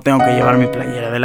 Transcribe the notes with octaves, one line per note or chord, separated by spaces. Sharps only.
C#3 D#5 F#5
B4 D#5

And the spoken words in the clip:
tengo que llevar mi playera del